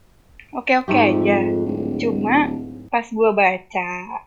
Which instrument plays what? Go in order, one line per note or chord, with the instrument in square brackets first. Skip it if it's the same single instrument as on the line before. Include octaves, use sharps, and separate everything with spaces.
[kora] G#2 A3 G4
[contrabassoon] F2
D1